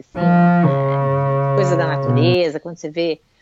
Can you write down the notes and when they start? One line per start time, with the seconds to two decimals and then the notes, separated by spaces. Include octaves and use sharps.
0.19 F3
0.65 C#3
2.04 B2